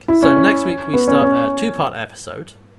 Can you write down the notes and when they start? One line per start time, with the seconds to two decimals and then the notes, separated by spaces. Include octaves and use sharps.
0.08 E4
0.23 C#4
0.37 C#4
0.94 B3
1.08 C#4
1.22 C#4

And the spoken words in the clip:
So next week we start a two-part episode.